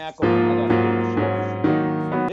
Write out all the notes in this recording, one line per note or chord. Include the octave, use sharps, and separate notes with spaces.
G#2 F3 A#3 F4
G#2 F#3 A#3 F4
G#2 F#3 C#4
D#3 F#3 A#3 D#4
F#3 B3